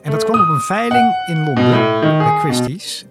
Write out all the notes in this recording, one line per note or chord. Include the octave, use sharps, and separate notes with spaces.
A3
D#6
F#5
B2
A2
D#3
G#4
B2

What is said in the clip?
En dat kwam op een veiling in Londen bij Christie's.